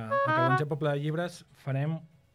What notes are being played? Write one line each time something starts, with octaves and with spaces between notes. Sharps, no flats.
C#5
D#4
E4
F#4